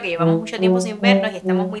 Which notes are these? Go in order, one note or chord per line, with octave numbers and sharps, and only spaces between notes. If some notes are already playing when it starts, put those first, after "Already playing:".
E3
F#3
G3
F#3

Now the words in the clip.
que llevamos mucho tiempo sin vernos y estamos muy